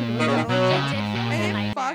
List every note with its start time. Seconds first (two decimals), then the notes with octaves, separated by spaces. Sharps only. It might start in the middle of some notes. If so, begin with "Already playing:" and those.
Already playing: A#2
0.19 D#3
0.27 C#3
0.35 D#3
0.48 B2 F#3
0.71 C#3
0.93 G#2
1.15 A#2
1.37 G#2 G#3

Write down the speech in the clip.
and it was Donald Trump. It did feel like and a it nightmare.